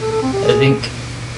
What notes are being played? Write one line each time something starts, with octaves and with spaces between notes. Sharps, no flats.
A4
A4
C4
G4
G#4